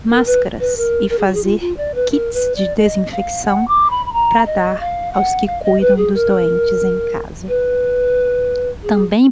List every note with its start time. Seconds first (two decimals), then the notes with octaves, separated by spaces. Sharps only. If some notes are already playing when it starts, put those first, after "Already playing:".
0.09 A#4
0.26 B4
0.59 B4
0.76 A#4
1.09 A#4
1.18 G#4
1.27 F#4
1.34 G#4
1.43 F4
1.60 F4
1.77 D5
1.94 B4
2.11 A#4
2.33 B4
2.55 D5
2.77 D#5
3.12 F5
3.44 F#5
3.67 D6
3.90 B5
4.05 B5
4.12 A#5
4.45 D#5
4.79 F5
5.13 F#5
5.46 F5
5.63 D#5
5.80 B4
5.97 G#4
6.13 A#4
7.48 B4
8.82 G#4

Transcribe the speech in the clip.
máscaras e fazer kits de desinfecção para dar aos que cuidam dos doentes em casa. Também